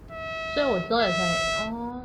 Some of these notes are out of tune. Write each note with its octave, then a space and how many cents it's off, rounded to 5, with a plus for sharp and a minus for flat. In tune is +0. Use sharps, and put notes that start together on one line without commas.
E5 -30
E5 -15